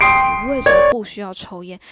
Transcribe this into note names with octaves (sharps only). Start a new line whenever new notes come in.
G5 C6 D#6 C7 D7
C#5 D5 G#6